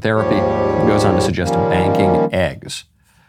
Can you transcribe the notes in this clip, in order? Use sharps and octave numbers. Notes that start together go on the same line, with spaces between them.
D#2 G#2 F3 G3 G4 C#5
D#3 F3 G3 A#3 C#4